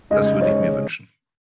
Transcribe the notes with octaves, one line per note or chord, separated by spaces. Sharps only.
C#3 G#3 D#4 D#5
C#5